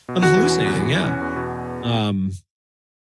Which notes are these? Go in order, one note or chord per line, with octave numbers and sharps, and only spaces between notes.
B2
E2 F#4
E3
C#4
E2
E2
E3
C#4
E2
B2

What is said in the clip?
I'm hallucinating. Yeah. Um.